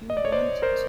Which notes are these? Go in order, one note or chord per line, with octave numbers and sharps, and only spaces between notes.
D#5
D5
C#5
C5 D5
A#4 C5